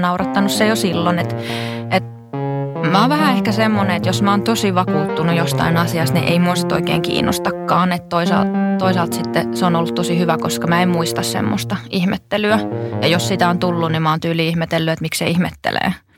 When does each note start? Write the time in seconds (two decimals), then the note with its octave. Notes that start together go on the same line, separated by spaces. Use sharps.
0.21 C3
0.55 G#2
0.64 A#2
0.92 G#2
1.20 A#2
1.49 A#2
2.33 C#3
2.75 E3
3.19 G3
3.47 A#2
3.74 G#2
4.03 A#2
4.87 G3
5.09 A#3
5.30 C#3
5.51 C3
5.73 A#2
6.01 C3
6.29 F3
8.26 G3
8.54 G3
8.83 A#2
9.11 A#2
12.50 G#2
12.71 A#2
12.92 G#2
13.14 A#2
13.34 A#2
13.63 A#2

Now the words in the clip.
naurattanut se jo silloin, että, että mä oon vähän ehkä semmoinen, että jos mä oon tosi vakuuttunut jostain asiasta, niin ei mua sit oikein kiinnostakaan, että toisaalta toisaalta sitten se on ollut tosi hyvä, koska mä en muista semmoista ihmettelyä. Ja jos sitä on tullut, niin mä oon tyyli ihmetellyt, että miksi se ihmettelee.